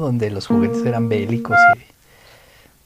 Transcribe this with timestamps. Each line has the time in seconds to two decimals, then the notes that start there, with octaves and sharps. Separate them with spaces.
0.50 A#3
1.52 F5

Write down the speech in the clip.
Donde los juguetes eran bélicos y...